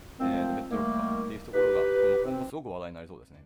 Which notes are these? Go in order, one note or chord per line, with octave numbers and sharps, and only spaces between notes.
D#3 F3 G#3 A3 C4
D#3 G3 A3 A#3
D#4 G4 B4
C4